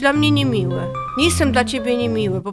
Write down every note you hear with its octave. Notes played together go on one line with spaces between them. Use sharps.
A2
C3
C5
D6
D#6
F2
A3
C#5
G#2
C3